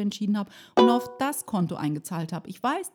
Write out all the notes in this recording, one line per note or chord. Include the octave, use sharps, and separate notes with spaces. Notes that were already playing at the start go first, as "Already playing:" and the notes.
F#4 B4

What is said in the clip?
entschieden habe und auf das Konto eingezahlt habe. Ich weiß,